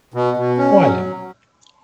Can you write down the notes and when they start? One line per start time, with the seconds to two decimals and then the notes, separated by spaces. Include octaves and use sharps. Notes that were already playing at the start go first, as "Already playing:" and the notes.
0.14 B2
0.37 B2
0.58 C#4
0.81 F#3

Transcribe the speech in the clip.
Olha,